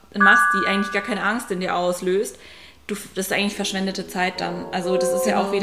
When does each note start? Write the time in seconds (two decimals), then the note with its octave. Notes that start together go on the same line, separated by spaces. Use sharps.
0.20 D6 F#6 G#6
3.35 E2
4.34 D#2 D#3 F4 A4 C#5 A#5
4.84 F#4 C5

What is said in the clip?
machst, die eigentlich gar keine Angst in dir auslöst, du, das ist eigentlich verschwendete Zeit dann. Also das ist genau. ja auch genau.